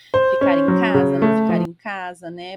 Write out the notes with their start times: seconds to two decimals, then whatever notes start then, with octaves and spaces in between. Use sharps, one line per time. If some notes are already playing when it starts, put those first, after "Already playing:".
0.14 C5
0.41 C#4
0.68 F#3
0.94 C#3
1.22 A3
1.49 F3